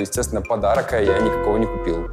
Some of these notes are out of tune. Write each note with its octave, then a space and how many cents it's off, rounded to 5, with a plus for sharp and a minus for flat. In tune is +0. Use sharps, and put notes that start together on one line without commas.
F4 -20 B4 +0